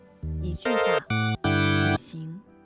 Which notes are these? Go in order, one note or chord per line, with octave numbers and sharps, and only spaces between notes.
D#2
A4 A#4 C5 D#5 F5
A2 F#5 D6
G2 D3 E4 F#5 G5 D6